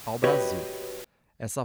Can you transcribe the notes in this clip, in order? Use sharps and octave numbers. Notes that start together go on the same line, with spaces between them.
F#4 G4 B4 C#5 D#5